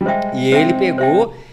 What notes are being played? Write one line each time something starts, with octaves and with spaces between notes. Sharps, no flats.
G3
G#3 C5 E5 G5
C4 C5 E5 G5
C5 E5 G5